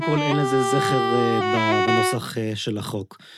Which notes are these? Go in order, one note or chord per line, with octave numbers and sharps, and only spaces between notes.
E4
D4
G4
F#4
E4
F#4
F#4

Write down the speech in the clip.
כל אין לזה זכר אה, בנוסח אה, של החוק.